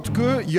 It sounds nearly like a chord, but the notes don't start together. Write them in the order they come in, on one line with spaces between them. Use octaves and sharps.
G#2 D3 F#3 G3